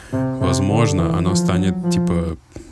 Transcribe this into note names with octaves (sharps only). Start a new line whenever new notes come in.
C3
C3
D3
E3
F3
F#3
F3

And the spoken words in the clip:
возможно, оно станет типа